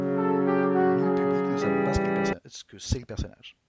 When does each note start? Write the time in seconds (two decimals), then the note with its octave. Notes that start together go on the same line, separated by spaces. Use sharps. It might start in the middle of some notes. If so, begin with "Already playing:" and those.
Already playing: C#3 F#3
0.16 A4
0.45 G4
0.73 F#4
1.02 G#4
1.59 C#3 E3 G3